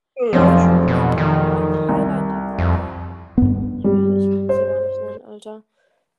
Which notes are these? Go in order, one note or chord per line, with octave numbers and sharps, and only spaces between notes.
F1 B1 F3 C4
B2
D#3
C2
F2
G2 B3
G3
C5